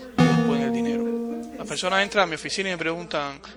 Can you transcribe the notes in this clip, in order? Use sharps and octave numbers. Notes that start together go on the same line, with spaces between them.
E3 A#3 B3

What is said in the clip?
y después en el dinero. Las personas entran a mi oficina y me preguntan,